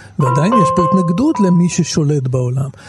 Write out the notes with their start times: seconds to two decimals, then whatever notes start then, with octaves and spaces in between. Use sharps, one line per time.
0.20 C6
0.26 F4 B4 B5
0.52 C5 C6
0.78 C5 C6
1.35 B5